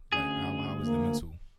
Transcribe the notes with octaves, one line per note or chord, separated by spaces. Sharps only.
D2 G#2 C#4 G#4
A#3